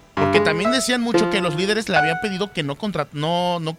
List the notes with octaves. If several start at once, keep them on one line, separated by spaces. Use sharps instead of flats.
G2
G#3
E5
F3
F#5